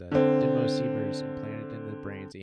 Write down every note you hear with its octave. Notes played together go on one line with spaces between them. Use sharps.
D3 C4